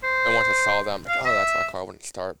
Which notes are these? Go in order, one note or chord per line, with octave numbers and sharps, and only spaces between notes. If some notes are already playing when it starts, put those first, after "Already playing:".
C5
F5
E5